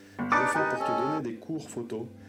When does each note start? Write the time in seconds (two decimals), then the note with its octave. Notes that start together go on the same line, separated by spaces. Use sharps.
0.19 G1
0.32 D4 D#4 B4 D6 A6 C#7
0.54 D#4 G4 B4 D#5 G#5
0.80 C#4 A4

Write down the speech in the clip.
je le fais pour te donner des cours photos